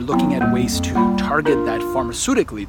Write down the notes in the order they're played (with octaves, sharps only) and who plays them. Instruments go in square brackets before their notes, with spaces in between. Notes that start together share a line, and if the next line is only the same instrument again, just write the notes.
[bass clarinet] F#3 [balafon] B3 C4 E4
[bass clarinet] A#2 [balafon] G3 A#3
[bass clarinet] F2
[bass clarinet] G3 [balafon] A#3 F4 B5
[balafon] D4 A#4 [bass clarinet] F4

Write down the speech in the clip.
looking at ways to target that pharmaceutically